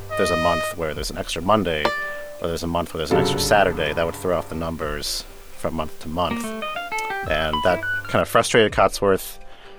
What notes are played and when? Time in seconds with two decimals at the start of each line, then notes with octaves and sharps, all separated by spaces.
0.11 D#5
1.85 D5
3.11 C2 G2 C#3 F#3 A4 F5
6.31 A#3
6.44 A3
6.62 D#5
6.76 F5
6.92 A4
7.10 G4
7.26 E6
7.53 B5
7.70 E4
7.83 F#6
8.05 F6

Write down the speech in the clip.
there's a month where there's an extra Monday, or there's a month where there's an extra Saturday. That would throw off the numbers from month to month. And that kind of frustrated Cotsworth.